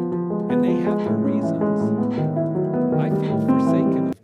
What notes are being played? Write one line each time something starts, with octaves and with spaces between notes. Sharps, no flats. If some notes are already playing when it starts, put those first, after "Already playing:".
Already playing: F3 B3
F3
G#3
B3
F3
G#3
A2
C#4
E3
G#3
A2
B3
D#3
E4
F#3
B3
D#3
G3
A2
C4
E3
G3